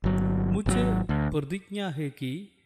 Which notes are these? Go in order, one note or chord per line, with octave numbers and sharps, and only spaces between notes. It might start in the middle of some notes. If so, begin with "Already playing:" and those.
G1 F#3
G#1 C#3 F#3
D2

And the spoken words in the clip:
मुझे प्रतिज्ञा है कि